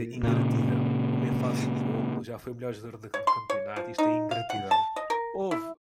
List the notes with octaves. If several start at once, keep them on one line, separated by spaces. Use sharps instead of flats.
A#2 C#3
C#5
C6
C#5
F3
D#4
F5
F#5
A5
D#5
A#4
E4